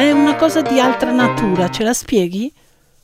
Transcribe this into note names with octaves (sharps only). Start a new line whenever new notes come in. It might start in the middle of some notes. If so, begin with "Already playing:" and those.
Already playing: A#2
A#3 D#4
A#2
G3
A#3
G3 A#4
D#4
C3 C5
D#3
C3